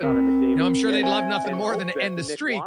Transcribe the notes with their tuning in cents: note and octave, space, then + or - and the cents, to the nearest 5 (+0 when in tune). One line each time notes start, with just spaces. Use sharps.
C4 +20 A#4 +0
C5 +30 E5 +0 G#5 +0
C5 -25 C#6 +0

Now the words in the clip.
Against Connor And, McDavid you know, I'm sure they'd love nothing more than to end the streak.